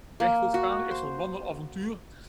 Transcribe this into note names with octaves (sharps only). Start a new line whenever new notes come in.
A#3
F#4
C5